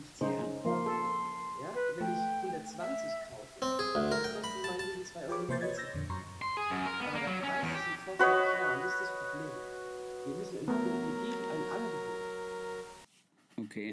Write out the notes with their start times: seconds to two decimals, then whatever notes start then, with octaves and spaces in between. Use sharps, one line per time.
0.21 C#3 D#4 C5
0.65 F3 A#3 C6
0.86 A4
1.76 B4
2.01 A3 G5
2.80 E5
3.62 C4
3.79 G#4
3.95 D2
4.12 A#4
4.24 G5
4.44 B5
4.64 A5
4.79 A5
5.29 F4 G4 G#4 B4 C#5 D6
5.49 C3 A#3 C5 G6 A6
5.61 B4 C#5 D#5 G#6 A6
5.77 E6 G6 A6 A#6
5.94 F2 A#2 D3
6.10 F#2 A#5 C6 C#6
6.42 C6
6.57 G#4
6.70 F#2
6.86 A#4
7.00 B3
7.15 A#3
7.27 F#3
7.43 C#4
7.63 E2
7.74 G4
8.19 F#4 B4 C#5 D#5
10.68 F#3 A3 B3 A#4